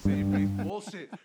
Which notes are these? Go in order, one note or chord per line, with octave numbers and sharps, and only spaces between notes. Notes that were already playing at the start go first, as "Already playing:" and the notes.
G2